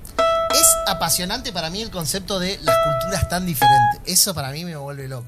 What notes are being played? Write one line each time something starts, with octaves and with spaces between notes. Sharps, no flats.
E5
E5
E5
G#5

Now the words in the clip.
Es apasionante para mí el concepto de las culturas tan diferentes. Eso para mí me vuelve loco.